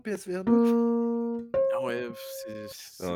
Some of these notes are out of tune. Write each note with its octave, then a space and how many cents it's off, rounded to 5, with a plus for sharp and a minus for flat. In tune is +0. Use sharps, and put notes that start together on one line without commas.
A#3 +5
C5 +45